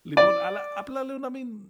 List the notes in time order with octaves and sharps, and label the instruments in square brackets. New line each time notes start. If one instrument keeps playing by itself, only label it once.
[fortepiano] D5